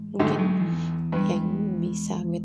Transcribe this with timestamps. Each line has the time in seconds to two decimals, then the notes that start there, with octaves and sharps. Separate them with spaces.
0.19 B1 G#2 D3 A3 G4
1.12 G2 B4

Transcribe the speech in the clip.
Mungkin yang bisa gue